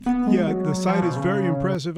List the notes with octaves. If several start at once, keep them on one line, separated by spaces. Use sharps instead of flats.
B3
G#3
F#3
F3
B2
C#3